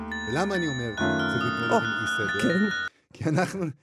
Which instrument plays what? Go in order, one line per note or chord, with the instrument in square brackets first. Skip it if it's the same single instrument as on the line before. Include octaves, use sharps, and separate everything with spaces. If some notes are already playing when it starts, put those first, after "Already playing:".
Already playing: [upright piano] D#2 A3
[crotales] A6
A6
[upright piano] F#2 D#3 A3 C#4 F4 [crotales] F#6
[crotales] F6
D#6
F6
F#6
F#6
A6
A#6
F#6